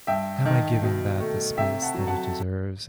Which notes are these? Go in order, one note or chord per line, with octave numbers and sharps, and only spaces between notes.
G2 E5 G5
D#3
B2
A3
C3 E5 G5
F#5 A5
F#3
F#5 A5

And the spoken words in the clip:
am I giving that the space that it deserves?